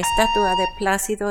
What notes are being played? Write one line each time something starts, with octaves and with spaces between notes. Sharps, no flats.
A#5